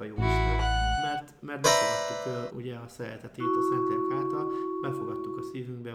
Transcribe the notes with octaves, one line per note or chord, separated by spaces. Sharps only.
A1 E4 F#4
F#5 F#6
B4 C5 D5 E5 A#5
E4 F#4 C#6